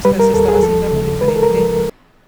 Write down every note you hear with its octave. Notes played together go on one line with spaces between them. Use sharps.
G3 B4
A#4
D#2 A4
G#4
F3 A4
C#3
G#3 B4
A#4
A4
A#4
F3